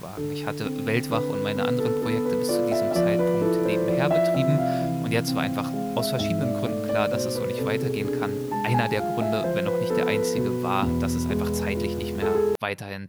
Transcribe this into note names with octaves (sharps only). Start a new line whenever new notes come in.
D3 A4
C4
D3 B4
B4
B3 B4
A4
B3 A4
B4
F4 D5
E5
E5
F3 D5
B4
E4 A4
C5
F3 D5
E5
C3 E5
F5
E3
C4
G#3 F5
E5
G#2 E5
D5
A3 D5
D5
B2 C5
B4
C3 A4
G#4
D4 G#4
G#3 A5
G#5
F4 F5
E5
F3 C5
B4
B3 A4
B4
B2
E2
G#3
F4
G#3 A4
G#4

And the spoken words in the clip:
wagen. Ich hatte Weltwach und meine anderen Projekte bis zu diesem Zeitpunkt Zeitpunkt nebenher betrieben und jetzt war einfach aus verschiedenen Gründen klar, dass es so nicht weitergehen kann. Einer der Gründe, wenn auch nicht der einzige, war, dass es einfach zeitlich nicht mehr weiterhin